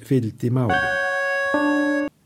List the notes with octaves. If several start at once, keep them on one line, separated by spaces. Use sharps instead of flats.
C#5 F#5 G6
D4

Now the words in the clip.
fyldi málum.